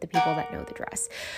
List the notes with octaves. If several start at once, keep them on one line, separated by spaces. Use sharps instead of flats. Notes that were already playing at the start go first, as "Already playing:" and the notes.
A#4 F#5 D6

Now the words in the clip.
the people that know the dress.